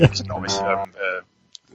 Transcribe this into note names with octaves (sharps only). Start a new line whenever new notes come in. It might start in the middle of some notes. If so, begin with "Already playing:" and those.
Already playing: G2
F#2
G2